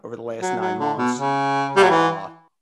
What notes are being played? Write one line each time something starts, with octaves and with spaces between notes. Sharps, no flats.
F#3
F#3
D3
B2
C#3
G3
F#3
E3